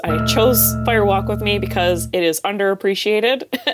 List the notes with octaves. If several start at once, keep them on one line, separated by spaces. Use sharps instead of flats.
D2 A#2 A3 D#5 E6 F6